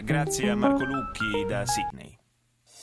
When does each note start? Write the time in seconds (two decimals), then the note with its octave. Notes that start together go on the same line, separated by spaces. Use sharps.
0.10 D#3
0.27 G4
0.43 G#3
0.64 C#4
0.80 G6
0.94 E6
1.20 F6
1.34 A#4
1.51 B2
1.69 G#5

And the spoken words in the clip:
Grazie a Marco Lucchi da Sydney.